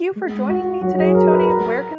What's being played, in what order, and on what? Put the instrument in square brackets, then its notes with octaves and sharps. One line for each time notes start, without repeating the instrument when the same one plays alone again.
[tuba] G#3
[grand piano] F#4
[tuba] F#3 [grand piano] F#4
[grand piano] G#4
A#4
B4
A#5